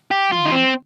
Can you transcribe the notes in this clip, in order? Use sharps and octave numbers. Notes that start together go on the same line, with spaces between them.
G4
F4
D#4
C4